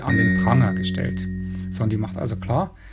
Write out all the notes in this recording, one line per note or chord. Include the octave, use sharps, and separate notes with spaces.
F#2 A#6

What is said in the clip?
an den Pranger gestellt. Sondi macht also klar,